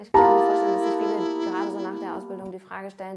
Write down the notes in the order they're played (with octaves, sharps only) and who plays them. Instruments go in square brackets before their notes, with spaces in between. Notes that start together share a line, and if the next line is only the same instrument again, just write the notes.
[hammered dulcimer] A#3 B3 F4 [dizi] E4 [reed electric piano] G4 A#4 [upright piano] A5 A#5